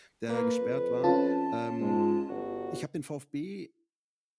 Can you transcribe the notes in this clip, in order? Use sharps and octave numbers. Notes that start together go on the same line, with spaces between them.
A#3 B4
F2
C#4 F4 A5
G#2 G#3
G1 F#4